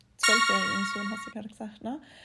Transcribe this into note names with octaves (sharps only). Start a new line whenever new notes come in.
C#6 F6 A#6